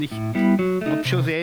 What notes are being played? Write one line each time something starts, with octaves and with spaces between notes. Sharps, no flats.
A2
G3 B3 E4
F#3
A3 D#4
C3